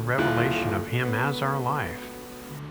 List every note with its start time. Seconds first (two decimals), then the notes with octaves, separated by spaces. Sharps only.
0.18 D#1 E4 F4 F#6
1.04 B3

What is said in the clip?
revelation of Him as our life